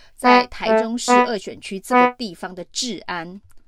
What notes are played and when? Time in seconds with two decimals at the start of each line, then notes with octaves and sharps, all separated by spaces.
0.25 B3
0.67 A3
1.09 B3
1.92 B3